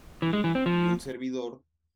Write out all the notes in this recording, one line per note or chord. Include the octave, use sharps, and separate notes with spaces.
E3
G#3
E3
C4
F3